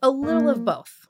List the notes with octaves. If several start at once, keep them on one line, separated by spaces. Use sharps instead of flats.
A#3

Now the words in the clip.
A little of both.